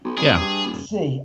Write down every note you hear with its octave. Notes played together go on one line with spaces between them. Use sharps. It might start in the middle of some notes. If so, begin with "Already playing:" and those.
B1
C2 G#4
G2
D#1